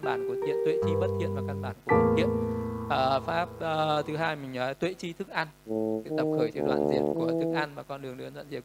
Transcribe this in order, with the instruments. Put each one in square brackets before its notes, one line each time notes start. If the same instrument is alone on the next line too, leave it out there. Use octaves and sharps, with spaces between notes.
[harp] G4
A#4
G2
[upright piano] E2 A2 A#3 A5 D6 B6
[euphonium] A2
D#3
D2
E3